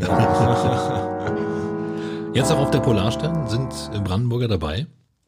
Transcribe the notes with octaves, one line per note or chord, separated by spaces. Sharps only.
G2 D#3 F#3 A#3
A2 E3 G#3
D2 D3 G3 C4 E4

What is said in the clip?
Ja. Jetzt auch auf der Polarstern sind Brandenburger dabei?